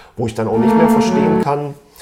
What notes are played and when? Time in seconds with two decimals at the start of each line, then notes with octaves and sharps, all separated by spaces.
0.56 A3 A#3
1.11 F#3 A3